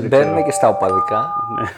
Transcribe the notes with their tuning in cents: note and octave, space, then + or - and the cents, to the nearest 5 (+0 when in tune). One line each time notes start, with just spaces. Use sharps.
D5 -5 G5 +0 D6 +5
G#5 -25 D#6 -45